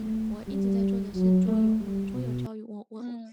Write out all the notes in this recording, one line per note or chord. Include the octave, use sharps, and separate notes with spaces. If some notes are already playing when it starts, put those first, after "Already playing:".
Already playing: A3
G3
F#3
A3
G3
B2